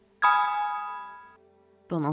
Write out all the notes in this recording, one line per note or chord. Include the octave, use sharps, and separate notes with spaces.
G#5 B5 D#6 F6 G#6